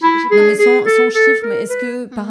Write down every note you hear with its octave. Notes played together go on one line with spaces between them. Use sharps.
E4
G#4
G#4
A4
A4
A#4
B4